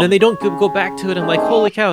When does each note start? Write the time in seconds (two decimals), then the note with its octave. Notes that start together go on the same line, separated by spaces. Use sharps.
0.20 C#5
0.41 C#3
1.21 G#3 A3 D4 G5
1.37 D#3 C4 D#4 G#4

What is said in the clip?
then Um, they don't go back to it. I'm like, holy cow!